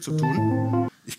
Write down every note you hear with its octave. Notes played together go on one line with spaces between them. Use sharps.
D#3
A5
A2
C4
F4